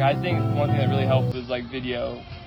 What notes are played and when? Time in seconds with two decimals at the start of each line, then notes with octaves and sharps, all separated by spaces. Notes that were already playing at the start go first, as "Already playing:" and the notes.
Already playing: C3 E4
0.11 G3 F#4
0.30 A2 E4
0.50 F#3
0.68 A2 F#4
0.87 F#3
1.06 B2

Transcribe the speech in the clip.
I think one thing that really helped was like video,